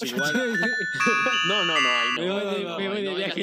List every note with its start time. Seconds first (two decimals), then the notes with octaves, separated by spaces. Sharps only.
0.19 F#6
0.55 A6
1.00 C#6 D#6 G#6 D7 E7
1.32 F7 F#7
1.53 F7 F#7
1.75 D6 B6 C7 E7 F7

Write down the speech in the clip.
yo. igual. No, no, no, ahí no.